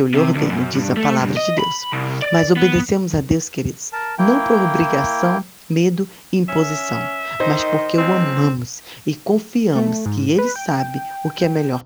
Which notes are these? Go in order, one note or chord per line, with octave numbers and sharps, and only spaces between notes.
C3
D2
F#2
G2
A3
G2
D#5
B5
C2
D5
B3
A#4 A5
A#3 E4 G5
C#4 E5
D#3 C5 D#5
C#2 C4
A3
G#2
B4
G5